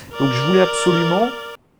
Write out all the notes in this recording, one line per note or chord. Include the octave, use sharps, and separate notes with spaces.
A#4 D5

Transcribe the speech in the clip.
Donc, je voulais absolument